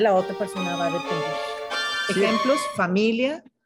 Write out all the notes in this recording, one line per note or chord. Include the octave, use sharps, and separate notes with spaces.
G4 A#4
C#4 D#6
A4 C#5 D5 F5
D6 F6 G6 A6
D5 D#5 C6 C#6